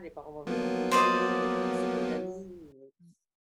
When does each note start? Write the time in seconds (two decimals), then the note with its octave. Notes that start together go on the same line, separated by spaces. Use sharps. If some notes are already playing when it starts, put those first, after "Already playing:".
0.47 F3 F#3 A#3 B3
0.91 C5 D5 D#5